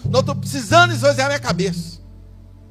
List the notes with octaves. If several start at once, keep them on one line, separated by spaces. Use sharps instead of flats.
G#2 C#3 F#3 G3
A#2 G#3
E3 F3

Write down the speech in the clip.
Não estou precisando esvaziar minha cabeça.